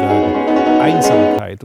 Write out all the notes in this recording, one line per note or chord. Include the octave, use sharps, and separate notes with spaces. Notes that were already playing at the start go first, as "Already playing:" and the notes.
Already playing: C#4 F#4
D#4 G#4
B3
G#3 C#4
B3 D#4
C#4 F#4
B3 D#4
G#3
B3
G#3 C#4
B3 D#4